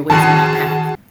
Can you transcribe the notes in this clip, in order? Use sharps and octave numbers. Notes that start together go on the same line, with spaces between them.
D#3 F#4 G#4 A5